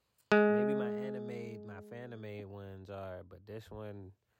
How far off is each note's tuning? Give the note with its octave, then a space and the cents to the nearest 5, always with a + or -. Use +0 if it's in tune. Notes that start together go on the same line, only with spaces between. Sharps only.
G#3 +10